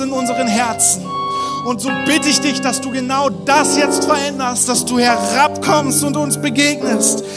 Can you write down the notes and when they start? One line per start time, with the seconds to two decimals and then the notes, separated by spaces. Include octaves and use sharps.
0.16 F5
1.07 C#6
1.88 C4 C#5 G#5
3.49 C#4 D#4 F4 F#4 A4 A#4
4.74 E2
5.07 D5 F5 A#5 C#6
5.63 G#2 D3 F6 C#7 D7
6.81 A3 C#4 D4 G#4 C5 D5